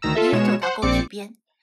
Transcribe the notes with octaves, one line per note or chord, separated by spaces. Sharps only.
D2 D#3 A#5 E6
F4 A4 E5
B2 G#3 C#5 E7
C5 F#5
A#1 C4 D5 D6 C#7